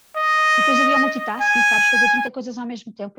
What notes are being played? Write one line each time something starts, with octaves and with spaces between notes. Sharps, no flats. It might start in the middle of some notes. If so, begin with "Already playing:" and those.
D#5
G#5